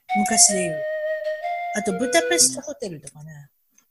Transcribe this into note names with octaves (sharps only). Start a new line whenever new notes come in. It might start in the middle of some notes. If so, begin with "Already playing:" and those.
F#5
F5
D#5
D#5
F5
A#4
B4
B4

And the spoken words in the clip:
昔で言う。あと、ブタペストホテルとかね。